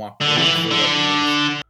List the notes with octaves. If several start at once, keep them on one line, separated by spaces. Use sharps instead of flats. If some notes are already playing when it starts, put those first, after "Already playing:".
D3
E3
D3